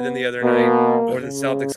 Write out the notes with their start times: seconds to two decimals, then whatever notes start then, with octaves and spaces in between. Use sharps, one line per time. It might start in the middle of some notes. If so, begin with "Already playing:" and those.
Already playing: B3
0.42 B2 A#3
1.21 C#3